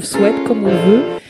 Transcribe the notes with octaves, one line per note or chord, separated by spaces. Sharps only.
G#3 C#4 F4 A4 A#4
A#1 D#3 F3 G3 D4 F4 A4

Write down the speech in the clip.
souhaite, comme on le veut,